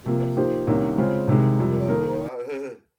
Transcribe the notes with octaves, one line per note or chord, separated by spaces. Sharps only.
C3 F3 A#3
F3 A#3 D#4 G4 C5
C2 C3 D#3 A#3 C#4
C#3 G#3 C4 F4
C2 C3 D#3 G#3
F2 C3 G3
D#3 A#3 D#4 A#4